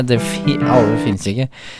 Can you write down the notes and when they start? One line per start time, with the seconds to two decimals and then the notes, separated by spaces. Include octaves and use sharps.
0.15 E3 G3
0.45 D4
0.61 D3
0.73 E3 A#4